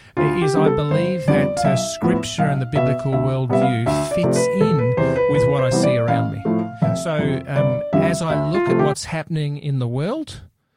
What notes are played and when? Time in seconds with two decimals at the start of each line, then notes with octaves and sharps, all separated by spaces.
0.17 D2 F4
0.42 G4
0.54 D3 G3 B3
0.66 A4
0.91 G1 C5
1.28 F2 D3 G3 B3 D5
1.57 F5
1.64 B1 E5
2.02 A2 F3 B3
2.38 B1 F5
2.75 B2 B3 E5
3.12 D2 E5
3.49 C3 G3 B3 E5
3.62 F5
3.86 D2 E5
4.11 D5
4.23 C3 F3 A3
4.36 B4
4.60 E1 A4
4.79 B4
4.97 E2 C3 C5
5.16 B4
5.34 E2 B4
5.59 C5
5.71 C3 E3 G3 B3
5.83 D5
6.08 A1 F5
6.45 A2 F3 A3
6.82 F1 E5
7.19 F2 C3
7.56 G1 D5
7.93 F2 D3 G3 E5
8.30 D2 E5
8.54 F4
8.67 C3 F3 A3
8.79 G4